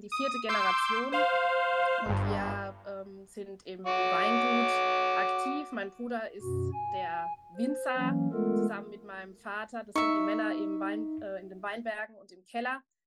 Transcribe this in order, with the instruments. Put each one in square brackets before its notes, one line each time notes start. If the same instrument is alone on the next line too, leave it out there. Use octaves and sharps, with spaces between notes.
[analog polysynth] D#6
C6 D6 E6 G6
C5 F5
G1 G2
[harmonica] F#4 C#5 D6
[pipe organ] F#2 B2 F#4
G#5
C5
E3 F#3 A#3 C#4
G#3 A3 B3 F4 A4 A#4
[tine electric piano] D#4 [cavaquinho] E5 C#6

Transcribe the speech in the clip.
die vierte Generation und wir ähm, sind im Weingut aktiv. Mein Bruder ist der Winzer zusammen mit meinem Vater. Das sind die Männer im Wein, äh, in den Weinbergen und im Keller